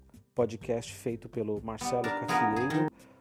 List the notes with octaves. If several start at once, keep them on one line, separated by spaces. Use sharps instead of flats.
G3 B3
D4 A#4 A5
F3 B3 G#4 A#4 B4
G#4
D#3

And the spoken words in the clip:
podcast feito pelo Marcelo Cafieiro